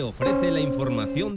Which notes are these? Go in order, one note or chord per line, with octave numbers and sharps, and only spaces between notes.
C#4 C5